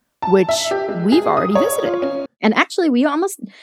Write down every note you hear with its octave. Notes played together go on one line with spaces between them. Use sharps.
A5
E5
G4
G#3
G#4
D#6
C#5
F4
C#4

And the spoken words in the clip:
which we've already visited. And actually, we almost